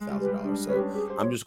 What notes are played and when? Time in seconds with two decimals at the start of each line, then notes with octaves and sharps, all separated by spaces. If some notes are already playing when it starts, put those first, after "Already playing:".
Already playing: G#3
0.10 G3
0.18 G4 B4
0.26 G3
0.43 G3 D4
0.68 C#4 G4 B4
0.81 D4
0.93 G4 G#4
1.10 C5
1.18 C#5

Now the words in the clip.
thousand dollars, so I'm just